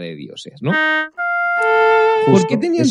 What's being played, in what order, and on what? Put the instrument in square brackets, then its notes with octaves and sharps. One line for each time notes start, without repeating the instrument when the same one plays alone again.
[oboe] D#4
F5
[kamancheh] A4